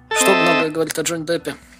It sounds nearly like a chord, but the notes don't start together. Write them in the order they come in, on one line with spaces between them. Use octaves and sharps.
A4 D#5 C4 E5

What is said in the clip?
Что многое говорит о Джонни Деппе.